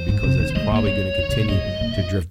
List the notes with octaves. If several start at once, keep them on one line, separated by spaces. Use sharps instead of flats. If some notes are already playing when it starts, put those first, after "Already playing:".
Already playing: C5
G#2
C3
D#3
G#3 D#5
A#3
C#5
G#3 C#5
D#3
C3
A#2
G#2 D#5
F#2
A#2
F3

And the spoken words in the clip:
because that's probably going to continue to drift